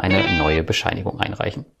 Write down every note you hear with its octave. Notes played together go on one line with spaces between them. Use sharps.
C#5
E4
G4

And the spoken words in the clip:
eine neue Bescheinigung einreichen.